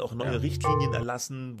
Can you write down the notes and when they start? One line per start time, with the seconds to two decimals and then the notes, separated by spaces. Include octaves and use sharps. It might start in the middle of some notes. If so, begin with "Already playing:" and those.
0.20 F2 C#3
0.64 A#2 A4 G5 C6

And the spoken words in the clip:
auch neue ja. Richtlinien erlassen,